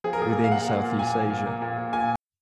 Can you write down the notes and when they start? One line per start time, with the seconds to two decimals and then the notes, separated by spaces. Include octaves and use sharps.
0.04 F3 G#4
0.13 A#4
0.20 A#2 G#4
0.35 A#3
0.44 F5
0.52 A#3 F#5
0.67 A#2
0.83 A#2
0.99 A#2 G#5
1.14 F3
1.30 A#2
1.46 A#3
1.62 A#2
1.78 A#2
1.93 A#2 G#5